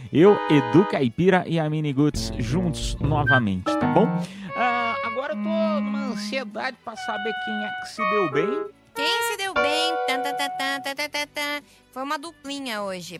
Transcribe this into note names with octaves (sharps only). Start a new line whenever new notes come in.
D#4 G#4 B4 D#5
F1 A2
A#1 A#2
F#1
C2 G2 A#2
G6
D#4 D5 G#5 E6
D#3 B3 F#5 A5
F3
C#5
G#3
F#5
D#5 C#6 D6 C#7
G#3 G4 G#4 E6
A#4
B4 D5 F#5 C#6 F6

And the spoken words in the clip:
Eu, Edu Caipira e a Mini Goods juntos novamente, tá bom? Ah, agora eu tô numa ansiedade para saber quem é que se deu bem. Quem se deu bem? Tan, tan, tan, tan, tan, tan, tan, foi uma duplinha hoje.